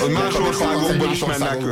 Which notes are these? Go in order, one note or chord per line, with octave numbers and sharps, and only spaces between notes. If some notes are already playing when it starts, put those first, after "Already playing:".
Already playing: B3
G3
G3
D4
F3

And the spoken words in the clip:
Más országokból is mennek...